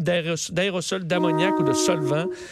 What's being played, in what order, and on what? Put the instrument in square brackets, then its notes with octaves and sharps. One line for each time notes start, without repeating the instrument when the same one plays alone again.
[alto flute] D#4 [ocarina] F#4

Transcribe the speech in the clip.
d'aéros- d'aérosol, d'ammoniac ou de solvant.